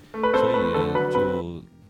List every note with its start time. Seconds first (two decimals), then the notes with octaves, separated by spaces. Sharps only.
0.14 A3
0.23 B4
0.34 C4 A4 C5
0.54 A3 B4
0.74 D3 A4
0.95 F#3 B4
1.15 C4 B4